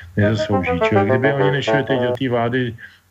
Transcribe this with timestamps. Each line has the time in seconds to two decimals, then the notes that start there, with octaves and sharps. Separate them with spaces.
0.23 D#4
0.38 D#4
0.53 C4
0.67 B3
0.81 A3
0.95 G3
1.09 C3
1.24 A2
1.39 G2
1.67 A2
1.89 A2
1.96 B2